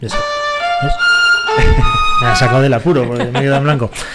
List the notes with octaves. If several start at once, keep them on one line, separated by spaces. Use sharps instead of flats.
D5
F5
F6
A4
D#6
F#4